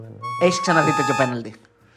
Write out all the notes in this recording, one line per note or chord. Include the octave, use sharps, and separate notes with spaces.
C#6
G#5 A5 D#6